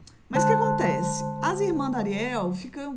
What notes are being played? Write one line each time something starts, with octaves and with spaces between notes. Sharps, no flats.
D3 G#3 C5 A5 C6 F#6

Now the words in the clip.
Mas o que acontece? As irmãs da Ariel ficam